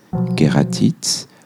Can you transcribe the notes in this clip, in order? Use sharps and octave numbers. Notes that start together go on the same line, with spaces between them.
B2 F3 F#3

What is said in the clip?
kératite,